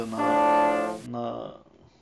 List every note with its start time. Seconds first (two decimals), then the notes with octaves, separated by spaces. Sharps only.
0.18 A2 F3 D4